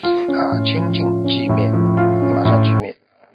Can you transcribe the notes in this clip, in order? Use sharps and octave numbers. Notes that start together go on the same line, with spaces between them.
F4
C#4
A2
F3
F4
C#4
A2
F3
F4
C#4
A2